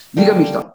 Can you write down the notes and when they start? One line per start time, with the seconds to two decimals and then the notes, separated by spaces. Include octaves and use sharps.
0.17 D3 G3 A#3